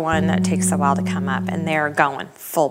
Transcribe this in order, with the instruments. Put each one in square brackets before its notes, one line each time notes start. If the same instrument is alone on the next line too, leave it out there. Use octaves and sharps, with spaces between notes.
[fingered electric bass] G#2 F#3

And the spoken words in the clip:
one that takes a while to come up and they're going full